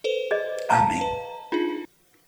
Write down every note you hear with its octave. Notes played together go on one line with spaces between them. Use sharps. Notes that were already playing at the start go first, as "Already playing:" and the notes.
A4 B4 C5
G#4 D5 D#5
F5 A5 A#5
B4
D4 D#4 F4 G#4